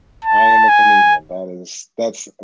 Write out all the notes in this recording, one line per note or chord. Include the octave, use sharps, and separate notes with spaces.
A5
G#5